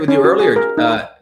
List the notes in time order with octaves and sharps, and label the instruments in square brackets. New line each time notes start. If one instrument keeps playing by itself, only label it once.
[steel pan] C#4
F#4
G#4
A#4
D#4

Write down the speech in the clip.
with you earlier. Uh,